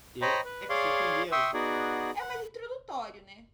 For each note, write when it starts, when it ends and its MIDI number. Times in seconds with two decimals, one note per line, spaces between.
0.22 0.41 72
0.22 0.41 73
0.22 0.41 75
0.22 0.41 79
0.22 0.41 82
0.22 0.41 83
0.45 0.67 71
0.69 1.22 68
0.69 1.22 73
0.69 1.22 74
0.69 1.22 77
0.69 1.22 84
1.32 1.51 76
1.32 1.51 79
1.32 1.51 84
1.32 1.51 85
1.32 1.51 87
1.32 1.51 88
1.54 2.11 59
1.54 2.11 63
1.54 2.11 66
1.54 2.11 68
1.54 2.11 74
2.19 2.40 78